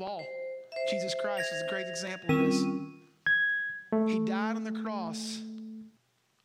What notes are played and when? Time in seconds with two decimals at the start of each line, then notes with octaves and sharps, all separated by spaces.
0.19 C5
0.72 C5 E5
1.37 G#6 A#6 F7
2.29 D#3 G3 C4 C#4 F4 D#7
3.26 G#6
3.92 A3